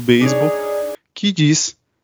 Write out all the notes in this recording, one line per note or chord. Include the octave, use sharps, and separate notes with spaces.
D4 D#4 G#4 C#5 D5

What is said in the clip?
beisebol, que diz